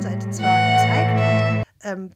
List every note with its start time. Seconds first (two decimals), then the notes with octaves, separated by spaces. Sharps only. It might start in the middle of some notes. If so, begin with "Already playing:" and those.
Already playing: A2 G3
0.40 A2 E3 A3 F#5
1.17 E5